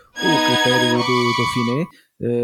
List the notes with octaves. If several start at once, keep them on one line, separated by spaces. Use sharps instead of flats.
B3 D#4 B4 G#6
B5 C#6 D6